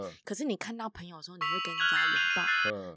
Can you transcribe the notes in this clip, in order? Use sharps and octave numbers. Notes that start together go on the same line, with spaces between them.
C#6 E6 B6 F7
F6 F#6 G#6 F7 F#7
E6 G6 A6 C7
F#6 D#7 F7
D#7
E6 F#6 A6 C7